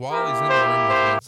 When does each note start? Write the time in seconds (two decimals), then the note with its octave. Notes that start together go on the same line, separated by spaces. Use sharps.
0.12 A#3 E4 G4 A#4
0.50 C5
0.88 C5